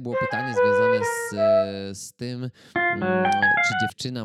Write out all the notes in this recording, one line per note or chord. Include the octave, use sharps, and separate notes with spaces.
C5
G#5
B4
A#4
E5
F4
F#3
G5
G#5
F5
F#5